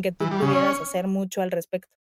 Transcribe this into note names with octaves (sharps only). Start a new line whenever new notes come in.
E3
G3
C#3
C#4